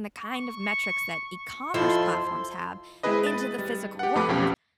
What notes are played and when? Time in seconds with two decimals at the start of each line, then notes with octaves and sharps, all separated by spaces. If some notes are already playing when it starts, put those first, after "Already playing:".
0.22 C#6
1.74 F2 F3 E4 C6
3.03 G#3 C4 E4 G#4 B4 D#5
3.24 B4 A6
3.59 G3
3.99 G4 F#5
4.15 F2 A3 B4 D6
4.29 B1 F2 C#4 G4 D6